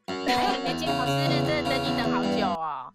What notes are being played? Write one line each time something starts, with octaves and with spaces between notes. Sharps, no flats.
F#2
B3
F#2
E2
C#3
C#3
E2
E2
C#3
E2
E2
G2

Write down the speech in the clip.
哎，美金老师，真的等你等好久哦！